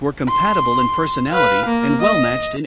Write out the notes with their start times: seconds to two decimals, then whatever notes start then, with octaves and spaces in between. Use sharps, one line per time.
0.29 C6
1.31 B4 F5
1.66 A#3
2.01 D#5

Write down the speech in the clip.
were compatible in personality and well matched in